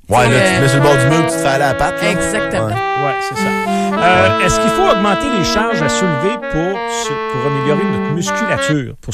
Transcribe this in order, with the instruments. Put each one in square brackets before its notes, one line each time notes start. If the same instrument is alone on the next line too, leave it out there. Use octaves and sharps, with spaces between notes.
[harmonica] A#3
[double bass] E3 [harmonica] C#4
[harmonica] D4
C#4
A#3
C#4
[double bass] E3
[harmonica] F4
G4
[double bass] G3 [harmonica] A4
[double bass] G3 [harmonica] F4
[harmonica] D4
[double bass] A3 [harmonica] E4
[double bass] A#3
[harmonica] C#4
D4
C#4
A#3
A3
[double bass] G3
[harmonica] D4
C#4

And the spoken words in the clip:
Ouais, là, tu euh, te mets sur le bord du meuble, tu te fais aller à la patte, là. Exactement. Ouais. Ouais, c'est ça. Euh, Ouais. Est-ce qu'il faut augmenter les charges à soulever pour se, pour améliorer notre musculature, pour